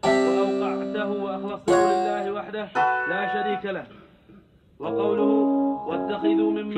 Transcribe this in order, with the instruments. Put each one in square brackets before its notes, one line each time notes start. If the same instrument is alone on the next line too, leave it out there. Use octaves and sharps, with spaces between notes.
[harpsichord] C3 G3 [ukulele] E5 G5 A5
[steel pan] F4 C#5 [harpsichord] G#4 A#5 [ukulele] F#5
[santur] F#4 A4 B4
[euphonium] A2 [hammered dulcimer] A#3 E4
[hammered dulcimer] G#3 [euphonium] C#4
[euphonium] F#2 [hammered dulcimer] C#3
[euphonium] E4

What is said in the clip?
وأوقعته وأخلصته لله وحده لا شريك له. وقوله واتخذوا من